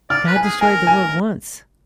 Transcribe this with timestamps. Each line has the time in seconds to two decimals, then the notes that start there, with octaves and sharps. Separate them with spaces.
0.10 D5 F6
0.27 B4
0.36 G#5
0.44 G#4
0.61 A#4 G#5
0.87 G#5